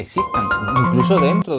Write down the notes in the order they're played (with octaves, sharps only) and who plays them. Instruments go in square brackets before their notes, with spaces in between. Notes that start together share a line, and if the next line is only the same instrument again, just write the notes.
[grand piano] C6
D#6
F6
D#6
C#6
[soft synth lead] F3 [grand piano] C6
[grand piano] C6
C#6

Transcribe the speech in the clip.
existan, incluso dentro